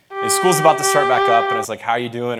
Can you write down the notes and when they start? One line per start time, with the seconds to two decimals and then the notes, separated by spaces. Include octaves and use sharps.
0.14 G4
0.81 G4
1.16 G4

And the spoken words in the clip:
And school's about to start back up, and I was like, How are you doing?